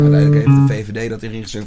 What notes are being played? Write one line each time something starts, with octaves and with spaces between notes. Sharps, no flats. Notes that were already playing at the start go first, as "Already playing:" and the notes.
Already playing: D3
C#3